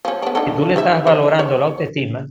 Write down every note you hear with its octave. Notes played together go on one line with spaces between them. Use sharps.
F3 C#4
B3 D4
D4 D#4 A4
C#3 D#4 E5
D#4 C5
C#5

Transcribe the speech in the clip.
y tú le estás valorando la autoestima,